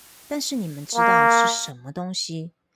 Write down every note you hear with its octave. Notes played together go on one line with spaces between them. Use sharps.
A#3